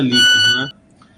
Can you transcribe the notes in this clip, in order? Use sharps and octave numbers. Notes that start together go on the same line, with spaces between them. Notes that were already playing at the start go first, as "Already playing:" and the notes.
F#6